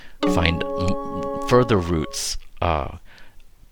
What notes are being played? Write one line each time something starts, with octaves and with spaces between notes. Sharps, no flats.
F#3 C#4 D4 G#4 C#5 C#6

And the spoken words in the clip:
find m- further roots uh,